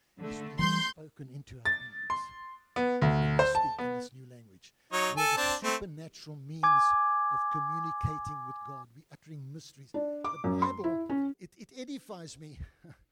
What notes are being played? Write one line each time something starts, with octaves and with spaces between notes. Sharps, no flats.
D3 A3
E3 F#3 G3 C6 G6
A6
C6
B3
D2
C5
A5
B3
F#3 D#4 C#5
A4 G#5 A5
C4 D4 A5
A3 C4
G#5 D6 G#6
D4
D6
F#2
C6
E4
C#4